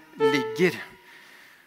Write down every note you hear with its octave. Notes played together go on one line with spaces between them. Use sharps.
A4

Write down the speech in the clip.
ligger.